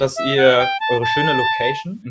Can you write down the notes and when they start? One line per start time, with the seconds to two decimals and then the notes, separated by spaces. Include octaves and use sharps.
0.16 E5
0.37 F#5
0.58 G5
0.80 A5
1.01 A5